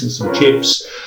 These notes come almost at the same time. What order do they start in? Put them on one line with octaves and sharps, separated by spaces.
B4 F4 A#4 C#5 C#4